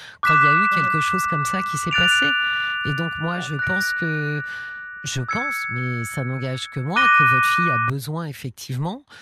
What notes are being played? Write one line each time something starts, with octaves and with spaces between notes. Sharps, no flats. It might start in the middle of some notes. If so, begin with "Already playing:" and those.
D6 F#6 B6 E7
F#6 A6 D7 F7
F#6 A#6 D7
E6 G#6 C#7
D6 F#6 A#6 D#7 G7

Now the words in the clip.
quand il y a eu quelque mhm. chose comme ça qui s'est passé. Et donc moi, je pense que je pense, mais ça n'engage que moi, que votre fille a besoin effectivement